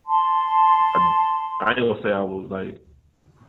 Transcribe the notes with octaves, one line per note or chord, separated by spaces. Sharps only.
A5 C6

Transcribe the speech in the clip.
I, I ain't gonna say I was like